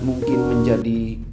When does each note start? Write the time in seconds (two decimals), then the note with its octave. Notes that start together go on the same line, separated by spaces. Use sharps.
0.22 A#4
0.28 D4
0.33 F#4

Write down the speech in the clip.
mungkin menjadi